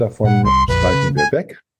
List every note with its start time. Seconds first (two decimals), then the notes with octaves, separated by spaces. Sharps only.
0.24 A#2 F#5
0.44 C2 G3 C6
0.68 A#1 F2 B4
0.94 C#3
1.17 G#5